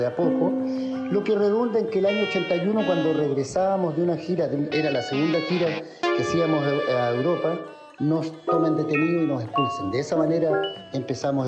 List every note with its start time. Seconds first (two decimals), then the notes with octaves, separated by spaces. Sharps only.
0.23 C4 C5
2.06 A#4
2.78 C#4
4.72 F#4
4.95 F#5
5.13 G#3
5.34 C#5
5.50 E3 F4
5.66 G#2
6.03 F4 G#4 D5
8.47 F4 G#4 C5 E5 F#5 D#6
8.94 E6 A#6 C#7 D#7 E7
9.54 F5 C#6 F7
10.15 D#4 F4 D5 E5
10.50 G4 D5 G5 F6 G#6
10.64 F#7